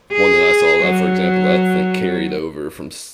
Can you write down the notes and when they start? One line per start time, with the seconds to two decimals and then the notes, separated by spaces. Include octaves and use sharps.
0.12 G#4
0.84 F#3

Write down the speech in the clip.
one that I saw, for example, that I think carried over from